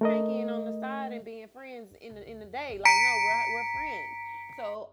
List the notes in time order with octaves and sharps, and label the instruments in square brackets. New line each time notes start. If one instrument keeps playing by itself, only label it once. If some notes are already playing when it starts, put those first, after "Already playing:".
[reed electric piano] A3 A#4 D#5
[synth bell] A#5 B6 C#7 D7